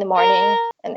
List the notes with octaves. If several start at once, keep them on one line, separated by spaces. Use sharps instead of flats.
A#4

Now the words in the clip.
the morning and